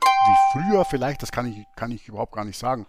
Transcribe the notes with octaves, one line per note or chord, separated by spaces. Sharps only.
G5 C6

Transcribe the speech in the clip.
wie früher vielleicht, das kann ich, kann ich überhaupt gar nicht sagen.